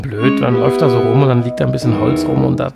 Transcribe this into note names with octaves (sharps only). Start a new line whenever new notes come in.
G#3 C#4 C#5
B3 E4 G4
D#5
E2 D#3 E3 D#4